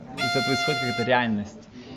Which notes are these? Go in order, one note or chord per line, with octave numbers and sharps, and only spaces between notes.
F5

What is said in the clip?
из этого исходит какая-то реальность.